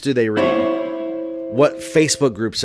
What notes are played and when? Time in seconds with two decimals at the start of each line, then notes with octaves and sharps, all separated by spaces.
0.37 E4 C5 C#5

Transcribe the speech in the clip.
do they read? What Facebook groups